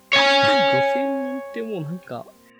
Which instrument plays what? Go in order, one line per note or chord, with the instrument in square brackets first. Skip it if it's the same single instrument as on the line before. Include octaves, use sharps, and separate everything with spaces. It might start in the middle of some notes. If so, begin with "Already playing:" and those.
[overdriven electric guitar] C#5 G#5